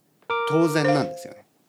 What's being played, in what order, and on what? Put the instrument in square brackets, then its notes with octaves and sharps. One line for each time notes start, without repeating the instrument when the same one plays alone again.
[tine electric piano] A#4 D6
[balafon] C5 F5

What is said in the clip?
当然なんですよね。